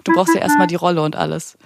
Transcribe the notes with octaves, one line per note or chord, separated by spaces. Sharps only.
E4
E4
D4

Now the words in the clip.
Du brauchst ja erstmal die Rolle und alles.